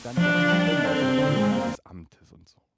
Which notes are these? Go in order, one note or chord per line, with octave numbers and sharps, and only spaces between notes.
F3 D4
F3
G3
D#3
D3 C4
C3
D3
G#3
A#3